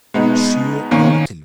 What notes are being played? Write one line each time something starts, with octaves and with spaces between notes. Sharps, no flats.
B2 G#3 B3 D#4
D#3 A#3 C#4